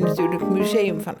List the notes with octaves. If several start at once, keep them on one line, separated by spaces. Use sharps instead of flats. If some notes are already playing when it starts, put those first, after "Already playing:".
D#3 G#3 G#4 C5 D5 D#5
F4 G4 B4 G#5 A#5 D6
G#3 A#3 D4 G4
G#3 A3
D#5
G#3